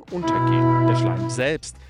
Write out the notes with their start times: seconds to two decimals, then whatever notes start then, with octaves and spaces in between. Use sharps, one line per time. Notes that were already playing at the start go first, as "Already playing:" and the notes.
0.22 B2 E4